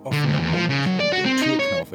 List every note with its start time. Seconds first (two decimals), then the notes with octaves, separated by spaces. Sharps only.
0.12 D3
0.25 D2
0.40 E2
0.54 F3
0.69 C#3
0.87 F#3
1.00 D5
1.12 F#4
1.25 C4
1.41 D#4
1.59 C#5